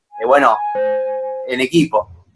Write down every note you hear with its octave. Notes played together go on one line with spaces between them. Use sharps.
G#5
C5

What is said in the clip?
eh, bueno, en equipo.